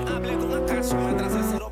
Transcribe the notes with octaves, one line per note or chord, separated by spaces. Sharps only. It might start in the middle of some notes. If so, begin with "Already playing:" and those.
Already playing: B2
F#3
E4
C4
B3
B2
G3
A3